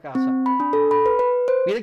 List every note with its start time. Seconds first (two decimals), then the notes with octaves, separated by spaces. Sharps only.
0.15 C4
0.46 B5
0.60 D4
0.73 A4
0.91 B5
1.06 B4
1.19 B4
1.48 C5